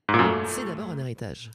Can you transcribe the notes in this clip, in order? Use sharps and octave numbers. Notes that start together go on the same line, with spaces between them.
G#2
A#2
F#2
A3